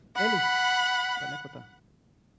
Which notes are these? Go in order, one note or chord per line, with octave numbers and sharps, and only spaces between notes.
F#5 B5